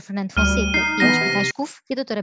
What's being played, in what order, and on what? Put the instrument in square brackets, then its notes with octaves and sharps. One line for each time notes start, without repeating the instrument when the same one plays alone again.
[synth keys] D2 G3 [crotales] F6 D#7
[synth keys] D#4 [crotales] C7
[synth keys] E3 B3 D#4 [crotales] A#6 D#7
[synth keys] C3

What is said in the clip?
Fernando Fonseca e Hospitais CUF, e Dra.